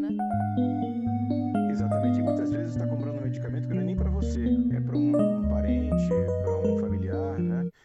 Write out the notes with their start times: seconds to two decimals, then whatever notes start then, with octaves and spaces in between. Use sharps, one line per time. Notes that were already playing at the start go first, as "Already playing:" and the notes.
Already playing: D4
0.09 G#3
0.19 F#5
0.31 G#2 F5
0.40 F#5
0.57 B3
0.82 A#3
1.07 G#2
1.30 D4
1.54 G#3 F5
1.79 G#2
1.91 D#5
2.03 B3
2.27 D4 D5
2.52 A#2
2.76 A#2
3.00 D4
3.24 B2
3.49 B2
3.73 F#3
3.97 D2
4.22 A#3
4.46 B3
4.71 B2
4.95 D4
5.14 D5
5.19 G#3 D#5
5.44 D2
5.68 B3
5.92 F3 D#5
6.11 B4
6.17 F#2
6.28 B4
6.41 F#2
6.47 A#4
6.64 G#3 A#4
6.89 F#2
7.13 D4
7.38 F3